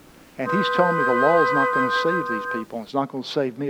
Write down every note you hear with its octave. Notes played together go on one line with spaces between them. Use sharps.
B4 C6 D#6 G6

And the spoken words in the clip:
And he's telling me the law is not going to save these people. It's not going to save me.